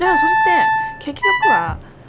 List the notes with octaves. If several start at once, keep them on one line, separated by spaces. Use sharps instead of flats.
A5
B5
A5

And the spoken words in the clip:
だからそれって結局は